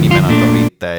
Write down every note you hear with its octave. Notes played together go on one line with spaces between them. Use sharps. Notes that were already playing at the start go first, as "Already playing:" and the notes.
Already playing: F2 D3 F3
F4
A#2 A3 D4